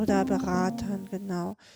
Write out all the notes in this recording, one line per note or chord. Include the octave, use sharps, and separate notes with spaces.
D#2 C4
C#3 A#3